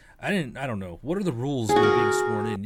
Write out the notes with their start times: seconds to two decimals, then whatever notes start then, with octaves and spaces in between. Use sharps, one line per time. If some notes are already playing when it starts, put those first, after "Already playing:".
1.69 G#4
1.76 F#4
1.83 A#4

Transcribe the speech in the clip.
I didn't. I don't know. What are the rules when being sworn in?